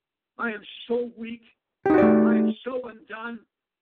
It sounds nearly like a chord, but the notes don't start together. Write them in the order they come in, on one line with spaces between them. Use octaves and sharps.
G4 D#4 F#4 D5 A3